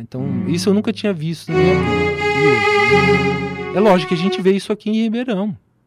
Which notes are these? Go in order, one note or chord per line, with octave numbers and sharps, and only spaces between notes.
G#2 F#3
F2 D3 F3 F#4
G#4
G#4
F2 C#3 F#3
F#4